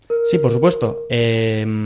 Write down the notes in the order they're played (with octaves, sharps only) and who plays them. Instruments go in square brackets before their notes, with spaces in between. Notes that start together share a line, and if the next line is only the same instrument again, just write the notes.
[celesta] A#4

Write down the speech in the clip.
Sí, por supuesto. Eh,